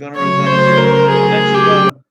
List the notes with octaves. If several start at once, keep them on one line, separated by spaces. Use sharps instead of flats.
C#3 F#3 A3 C#5
C5
A#4
G#4
G4